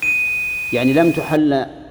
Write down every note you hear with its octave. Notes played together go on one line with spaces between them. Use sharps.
D#7